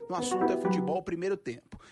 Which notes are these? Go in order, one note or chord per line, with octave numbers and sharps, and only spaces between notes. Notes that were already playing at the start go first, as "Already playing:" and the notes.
Already playing: A#4
B3
F#4
B3 E4 G4
F#3 G4 B4